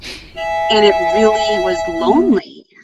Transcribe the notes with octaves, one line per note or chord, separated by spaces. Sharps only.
E5 G#5
B3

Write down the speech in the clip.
And it really was lonely.